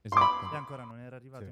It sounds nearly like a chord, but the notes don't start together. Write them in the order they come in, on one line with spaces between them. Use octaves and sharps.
C6 D6 B5